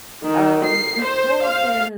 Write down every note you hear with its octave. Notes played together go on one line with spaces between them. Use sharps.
D#3
C7
C5
F5